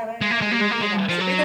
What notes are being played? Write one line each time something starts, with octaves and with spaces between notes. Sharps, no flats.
G#3
A#3
G#3
A#3
G#3
A#3
G#3
F3
F#3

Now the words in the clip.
kan gini-gini tangannya. SMP itu